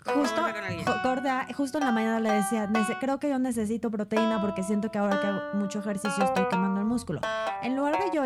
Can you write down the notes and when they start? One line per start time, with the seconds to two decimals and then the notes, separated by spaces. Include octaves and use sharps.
0.08 B3
0.24 E4
0.87 F#4
1.81 G4
2.29 G4
2.75 F#4
4.17 E4
5.11 D4
6.05 C#4
6.21 C4
6.36 B3
6.52 A#3
7.23 A3
7.47 G3
7.93 F#3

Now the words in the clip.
justo, Gorda, justo en la mañana le decía, "Nece- creo que yo necesito proteína porque siento que ahora que hago mucho ejercicio estoy quemando el músculo. En lugar de yo